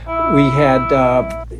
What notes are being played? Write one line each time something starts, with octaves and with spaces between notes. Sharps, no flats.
E4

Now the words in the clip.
We had uh,